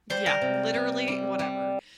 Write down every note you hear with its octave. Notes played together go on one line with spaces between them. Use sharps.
G3 C5
A#4
C3
C3
G3
G3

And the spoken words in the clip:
yeah. literally whatever.